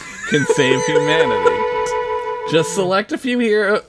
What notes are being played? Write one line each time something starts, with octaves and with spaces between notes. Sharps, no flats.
A4 B4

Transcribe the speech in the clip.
can save humanity. Just select a few hero.